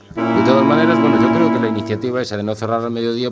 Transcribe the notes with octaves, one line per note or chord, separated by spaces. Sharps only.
A#2 C#4 E4